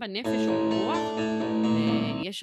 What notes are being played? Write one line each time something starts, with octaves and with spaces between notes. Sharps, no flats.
A2
A1
A3
D4
A2
A1
A#2
C2